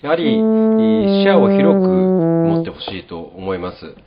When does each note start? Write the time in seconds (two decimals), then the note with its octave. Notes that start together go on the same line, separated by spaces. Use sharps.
0.24 A3
1.02 G3
1.79 F#3
2.19 E3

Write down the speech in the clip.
やはり、い視野を広く持ってほしいと思います。